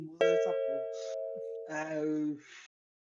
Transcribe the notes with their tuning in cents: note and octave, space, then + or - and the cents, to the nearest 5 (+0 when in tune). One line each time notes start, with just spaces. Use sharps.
A#4 -40 C#5 -45 E5 -25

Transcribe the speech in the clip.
mundo nessa porra. Eu